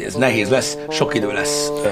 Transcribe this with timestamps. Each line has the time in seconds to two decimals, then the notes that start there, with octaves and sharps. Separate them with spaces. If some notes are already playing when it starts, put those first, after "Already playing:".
0.14 D3
0.22 C3
0.55 D3
0.88 D#3
1.04 D3
1.21 C3
1.37 D3